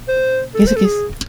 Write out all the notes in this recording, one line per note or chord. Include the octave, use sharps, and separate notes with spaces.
C5
A4
C5
A4
G#4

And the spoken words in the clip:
¿Y ese qué es?